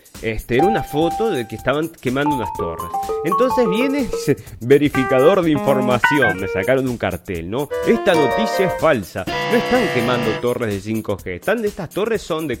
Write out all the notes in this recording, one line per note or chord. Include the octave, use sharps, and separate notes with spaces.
G5
A5
A#5
G#4
C6
G5
A4
C#6
A5
A4
A#4
A#4
G4
G#3
A#5 B5 F#6
E3 F#5 G6
A#4
E4 B4 D5
F4
G3 A#3 D#4 A#4 A#5
C#5
C5
F4 B4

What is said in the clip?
este, era una foto de que estaban quemando unas torres. Entonces viene y dice, verificador de información, me sacaron un cartel, ¿no? Esta noticia es falsa, no están quemando torres de 5G, están, estas torres son de